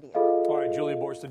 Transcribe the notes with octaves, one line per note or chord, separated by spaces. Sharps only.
F4 G#4 A4 D#5 F5